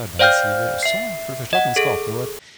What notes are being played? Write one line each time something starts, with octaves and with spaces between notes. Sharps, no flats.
C5 D5 F5 G5 F6 G6
E5 C7
D#5 F#5
G#4 A4